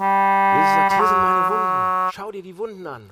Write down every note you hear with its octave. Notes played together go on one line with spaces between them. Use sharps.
G3
G3
F#3
F#3